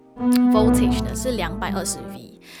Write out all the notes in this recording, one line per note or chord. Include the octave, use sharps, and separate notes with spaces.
B3
B1 A2
A3
A1 A2
G3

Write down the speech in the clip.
voltage 呢是两百二十 V，